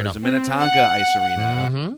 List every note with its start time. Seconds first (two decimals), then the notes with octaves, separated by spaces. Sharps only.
0.24 C4
0.59 F#5
1.22 F#5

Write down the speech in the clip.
Mm-hmm. was a Minnetonka Ice Arena.